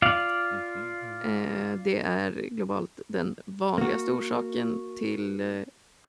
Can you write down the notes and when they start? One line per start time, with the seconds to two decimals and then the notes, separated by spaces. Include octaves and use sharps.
0.02 F4 D5 F5
3.78 A#3 F#4